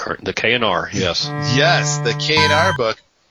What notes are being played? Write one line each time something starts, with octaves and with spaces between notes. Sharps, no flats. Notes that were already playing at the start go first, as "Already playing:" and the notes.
D3
G2 A5 B5 G6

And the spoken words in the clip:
The K and R, yes. Yes, the K and R book.